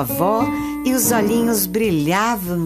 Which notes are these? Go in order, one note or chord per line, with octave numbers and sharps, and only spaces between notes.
C#4
D4
D2 C3 D#3 F#3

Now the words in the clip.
avó e os olhinhos brilhavam